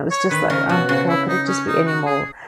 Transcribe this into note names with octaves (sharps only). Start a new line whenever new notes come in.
C#5
D#3 B4
C#3 A#4
B2 F#4
C#3 F#4
E4
D#4
C#4
D#4
F#4
G#4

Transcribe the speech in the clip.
it was just like, oh god, could it just be any more